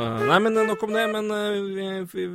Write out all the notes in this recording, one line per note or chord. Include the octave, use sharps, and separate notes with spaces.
G#4
A4
D#5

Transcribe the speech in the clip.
Nei, men nok om det. Men uh,